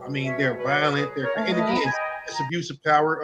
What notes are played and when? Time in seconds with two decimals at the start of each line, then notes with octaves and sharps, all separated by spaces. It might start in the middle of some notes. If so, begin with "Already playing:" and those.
Already playing: E2 B2 G3
0.24 C#5 E5
0.59 B4
0.67 A#4 C#5
0.95 G#4 B4
1.22 A#4 C#5
1.50 B4 D#5
1.68 B5
1.76 A#5
1.84 G#5
1.92 D#5 G5
2.34 A#5